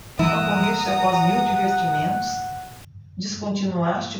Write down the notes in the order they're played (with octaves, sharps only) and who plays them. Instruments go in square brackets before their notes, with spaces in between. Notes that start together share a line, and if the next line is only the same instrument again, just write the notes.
[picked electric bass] E3 G3 [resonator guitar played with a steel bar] E4 [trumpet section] F#5 [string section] A#5 D#6